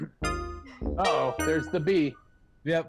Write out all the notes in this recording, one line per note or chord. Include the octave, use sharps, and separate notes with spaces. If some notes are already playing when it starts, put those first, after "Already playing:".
G#1 D#2 F4 D#6
A1 D2
A#4 E5 G5 D6
E2 D#4 F#6